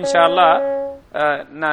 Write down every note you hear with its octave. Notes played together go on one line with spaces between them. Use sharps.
C#4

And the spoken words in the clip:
இன்ஷா அல்லாஹ்